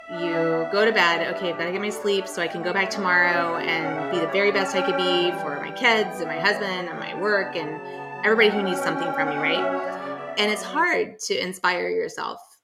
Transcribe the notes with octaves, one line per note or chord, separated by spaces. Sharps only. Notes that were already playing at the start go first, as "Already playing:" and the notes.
Already playing: E5
D4
E3
B3
B3
B3
G3 E5
D4
G4
B2
G3 F#4
A4
D4
C#5
D4
E5
B2 G5
G5
A3
F#5
B2 E5
C#5
C#4 D5
B2 C#5
E5
B2 F#5
C#3 A5
G5
C#4
F#5
C#3 E5
G3 D5
C#5
C#3
D5
C#4 A5
C#4 G5
G3
E3
G3
E3
E3
B3 G5
E3
E5
B3
E3 C#5
E3
G5
D4
B3 A5
C#3
F#3
C#3
B3
F#3
B2 G5
F#5
C#4
G5
B2
G5
C#4 G5
B2
F#5
C#4
F#3 E5
C#5
F#3
D5
C#3 D5
B3 E5
B3
D5
F#3
F#5